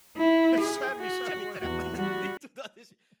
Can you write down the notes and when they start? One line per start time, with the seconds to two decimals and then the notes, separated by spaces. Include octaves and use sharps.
0.17 E4
0.61 G#4
0.99 F#4
1.60 E2 F#4
1.96 G3 F#4